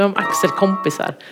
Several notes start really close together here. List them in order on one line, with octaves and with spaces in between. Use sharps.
E5 A#5 D6 C#6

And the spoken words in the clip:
vi om axelkompisar.